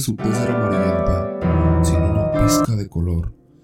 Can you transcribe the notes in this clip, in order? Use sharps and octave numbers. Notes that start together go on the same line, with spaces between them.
G3 A3 F#4 F#5
B3 D5 F6
G3 C#5 D5 E5 C#6 D7
A#1 E2 D#3 E3 F#3 A#3
D#5
E3 D4 C5 E6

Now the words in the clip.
su tez era amarillenta, sin una pizca de color.